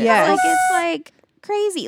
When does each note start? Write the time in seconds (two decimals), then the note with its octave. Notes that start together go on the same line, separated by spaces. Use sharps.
0.08 C5
0.18 D#5
0.28 G4
0.37 F#5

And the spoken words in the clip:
Yeah, like it's like crazy.